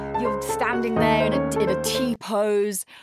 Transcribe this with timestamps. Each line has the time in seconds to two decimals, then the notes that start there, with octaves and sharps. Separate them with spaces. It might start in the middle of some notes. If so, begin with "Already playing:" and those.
Already playing: C#2 C#3 G#3
0.14 A5
0.25 C5 C6
0.49 A4 A5
0.73 F#4 F#5
0.96 D#2 D#3 A3 D#4 D#5
1.20 C5
1.32 C#4 C#5
1.56 A4
1.67 C5
1.86 A4
1.95 C5